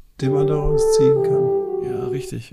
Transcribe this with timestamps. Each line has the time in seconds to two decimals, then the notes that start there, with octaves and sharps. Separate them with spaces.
0.19 F#2 D3 G4
0.67 A4
1.15 G2 E3 G4
1.63 F#4